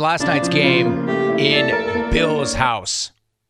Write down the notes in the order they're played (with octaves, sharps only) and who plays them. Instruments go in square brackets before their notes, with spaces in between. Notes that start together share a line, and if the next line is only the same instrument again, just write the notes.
[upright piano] C#3 [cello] D4
[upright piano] F3
[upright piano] C#3 [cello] F4
[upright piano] A#3
[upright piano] A3 [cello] G4
[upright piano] E4
[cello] A4 [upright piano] D5
[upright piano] A#4
A#3
D4
C#5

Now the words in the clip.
last night's game in Bill's house.